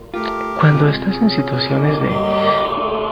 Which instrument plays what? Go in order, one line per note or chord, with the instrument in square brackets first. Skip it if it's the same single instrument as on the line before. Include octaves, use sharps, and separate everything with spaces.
[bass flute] A3 [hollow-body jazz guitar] F4 [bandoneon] G4 A#4
[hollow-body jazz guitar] C3 F4 [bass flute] G#3
[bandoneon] F#3 C#4 [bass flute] G#4
[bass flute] D#3
[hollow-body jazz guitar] G2 [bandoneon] F#3 C6 [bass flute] D#5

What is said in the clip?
cuando estás en situaciones de,